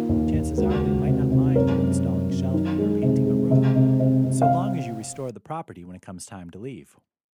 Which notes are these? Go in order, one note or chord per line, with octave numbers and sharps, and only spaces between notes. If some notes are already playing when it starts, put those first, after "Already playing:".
Already playing: D#3 A#3 F4
D#2
D#2
C#2 F#4 A#4
C#2
C3
C3
F#2 A#4 C#5
F#2
F#2
F#2
D#3
G#3
C3
G#3
C3
C3
C3
C3
F5